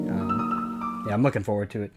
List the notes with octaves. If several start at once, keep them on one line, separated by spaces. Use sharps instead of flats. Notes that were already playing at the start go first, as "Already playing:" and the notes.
Already playing: D3 F#3 A#3 D#4
D#6
E6
D#6
E6
D6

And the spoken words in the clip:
Um, yeah, I'm looking forward to it.